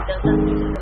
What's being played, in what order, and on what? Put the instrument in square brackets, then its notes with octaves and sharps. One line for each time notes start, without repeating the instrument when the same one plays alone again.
[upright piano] F2 D#3 G#3